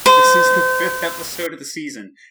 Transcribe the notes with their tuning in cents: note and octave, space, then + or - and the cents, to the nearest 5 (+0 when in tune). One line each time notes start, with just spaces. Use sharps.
C5 -35